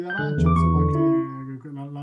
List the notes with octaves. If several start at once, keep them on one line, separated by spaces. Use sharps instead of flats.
G6
D3 F#6
E2
D6
E2 C#6
D3
E4